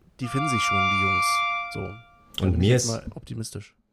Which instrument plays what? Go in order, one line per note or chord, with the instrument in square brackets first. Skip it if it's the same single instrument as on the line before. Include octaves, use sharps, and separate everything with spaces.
[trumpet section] F5 D6